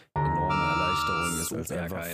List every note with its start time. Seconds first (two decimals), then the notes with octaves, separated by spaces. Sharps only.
0.16 D#2 D3 A#5
0.50 D6 E6 F6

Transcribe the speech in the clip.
enorme Erleichterung ist, als einfach geil.